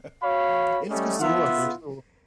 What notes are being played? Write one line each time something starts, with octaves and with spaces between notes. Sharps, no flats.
F#4 C#5 F5 B5
G3 A3 C#4 D#5
B3 F4 E5 F#5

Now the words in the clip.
Eles costumam dizer, continua.